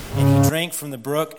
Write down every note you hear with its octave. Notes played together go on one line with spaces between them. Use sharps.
G#2 C#3